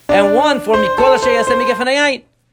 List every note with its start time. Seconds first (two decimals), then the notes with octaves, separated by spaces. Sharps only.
0.09 D4 D5
0.73 C5
0.98 A4
1.22 C5
1.47 C5